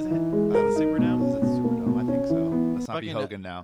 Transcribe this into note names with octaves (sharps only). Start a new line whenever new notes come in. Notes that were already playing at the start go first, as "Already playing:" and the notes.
Already playing: D#4
E3
G#3
A#4
D#4
B2
C#4
B2
A#3
B2
C#4
E3
B3